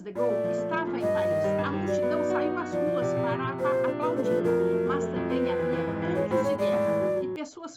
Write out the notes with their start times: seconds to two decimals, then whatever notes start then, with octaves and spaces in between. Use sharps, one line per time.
0.15 A#2 D5
0.30 A3
0.44 F3
0.58 A3
0.73 F3
0.87 A#2
1.02 G2 D#5
1.16 G2
1.30 D#3
1.44 G3
1.58 G2
1.73 G3
1.87 F#3 D5
2.02 B3
2.16 D#4
2.30 F#4
2.45 D#4
2.59 F#4
2.73 F3 D5
2.87 F3
3.02 C3
3.17 C3
3.31 C3
3.44 C3
3.59 A#2 C5
3.73 A#2
3.88 D4
4.02 A#2 B4
4.16 A3 C5
4.24 B4
4.31 F3
4.44 F2 A#4
4.59 F#3
4.73 A3
4.87 F2
5.02 A3
5.16 F2
5.30 C4 B4
5.45 C4
5.59 E3
5.73 E3
5.87 G#2
6.02 E3
6.16 G#3 C#5
6.31 A2 C5
6.44 A2 C#5
6.59 G#3 D5
6.73 A2
6.87 E3
7.01 F#3
7.16 F#3